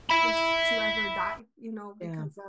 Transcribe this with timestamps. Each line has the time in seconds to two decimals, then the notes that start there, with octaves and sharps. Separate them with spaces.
0.10 E5 B5